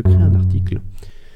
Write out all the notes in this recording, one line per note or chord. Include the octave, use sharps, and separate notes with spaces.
F#2